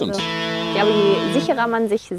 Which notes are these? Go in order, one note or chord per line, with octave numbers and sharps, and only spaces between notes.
E3 A3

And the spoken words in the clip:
Also, stimmt. ich glaube, je sicherer man sich